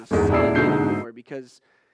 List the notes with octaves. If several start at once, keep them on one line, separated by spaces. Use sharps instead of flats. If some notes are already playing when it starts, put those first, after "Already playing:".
G1 E2 G#2
D#1 E4 D5 E6 C7
G#2 B2 D3 G6 C7
G#2